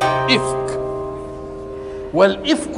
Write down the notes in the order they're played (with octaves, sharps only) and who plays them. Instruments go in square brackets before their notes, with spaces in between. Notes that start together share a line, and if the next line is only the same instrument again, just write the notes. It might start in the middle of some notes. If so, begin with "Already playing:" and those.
[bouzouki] C3 D#4 E4 G5